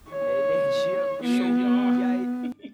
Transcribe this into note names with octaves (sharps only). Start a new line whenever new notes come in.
C#5
B3